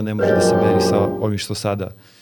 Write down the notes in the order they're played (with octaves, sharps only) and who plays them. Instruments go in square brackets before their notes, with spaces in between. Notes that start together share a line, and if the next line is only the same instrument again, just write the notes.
[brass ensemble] A#1 F3 G#3 [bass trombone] F#2 [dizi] G4 [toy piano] B4 C#5 D#5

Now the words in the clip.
ne može da se meri sa ovim što sada